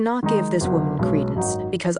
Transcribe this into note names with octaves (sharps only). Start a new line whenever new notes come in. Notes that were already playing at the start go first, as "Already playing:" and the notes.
D#3 G#3 D#4
F#1 F#2 F#3 B3 F#4
B1 B2 G#3 C#4
G#1 F#2 F#3 D#4 F#4